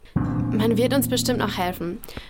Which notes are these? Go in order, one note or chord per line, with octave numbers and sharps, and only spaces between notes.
E2 A#2 C4 D4